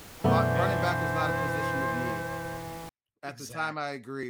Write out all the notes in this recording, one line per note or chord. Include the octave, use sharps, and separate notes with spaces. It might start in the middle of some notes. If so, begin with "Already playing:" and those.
F#2 B2 E3 A3 B3 D4 C5